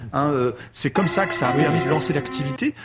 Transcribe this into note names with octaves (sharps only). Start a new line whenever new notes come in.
F4 E5 G#5
C4 F#4 F#5
C4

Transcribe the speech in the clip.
Hein, euh, c'est comme ça que ça a permis de lancer l'activité.